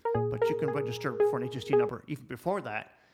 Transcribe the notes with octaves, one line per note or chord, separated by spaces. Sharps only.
A#4
A#2 G#4
A#4
G#4
G#4
G#4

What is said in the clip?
But you can register for an HST number even before that